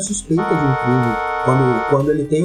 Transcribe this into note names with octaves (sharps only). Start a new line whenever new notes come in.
A4 A#4 D#5 F#5 C#6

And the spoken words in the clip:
suspeita de um crime, quando, quando ele tem